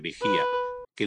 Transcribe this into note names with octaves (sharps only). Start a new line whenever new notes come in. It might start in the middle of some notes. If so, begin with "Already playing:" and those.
B4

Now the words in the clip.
vigía, que